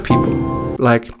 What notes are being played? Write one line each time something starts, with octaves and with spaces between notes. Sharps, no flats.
E1 D2 C3 E3 G5 C6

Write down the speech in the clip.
people, like